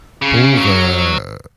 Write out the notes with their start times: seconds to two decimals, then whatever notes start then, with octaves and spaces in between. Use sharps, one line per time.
0.22 C#3
0.57 F#3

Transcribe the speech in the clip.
pour euh,